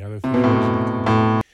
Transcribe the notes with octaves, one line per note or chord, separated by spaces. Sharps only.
C3
B2
A2
B2
A2